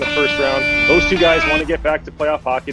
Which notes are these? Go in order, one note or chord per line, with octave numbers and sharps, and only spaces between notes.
D4
F4
E4
D#4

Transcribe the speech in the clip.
the first round. Those two guys want to get back to playoff hockey.